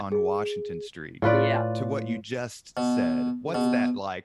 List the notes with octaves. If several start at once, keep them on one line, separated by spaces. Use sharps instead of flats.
G#4
A2 F4 B4 D5
B2
B2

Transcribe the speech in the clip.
on Washington Street. Yeah. To what you just said, what's Ooh. that like?